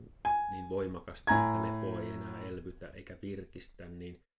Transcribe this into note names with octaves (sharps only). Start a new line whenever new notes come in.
G#5
A2 G#5 A#5 G#6